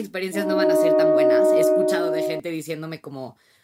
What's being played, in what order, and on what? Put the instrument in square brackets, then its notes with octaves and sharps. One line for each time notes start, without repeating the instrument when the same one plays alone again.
[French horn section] D4 D#4 F#4 D#5